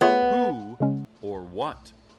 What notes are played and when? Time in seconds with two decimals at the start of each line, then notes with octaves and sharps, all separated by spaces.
0.01 A3 B3 F4 G#4 C#5
0.80 C#3 G#3 C#4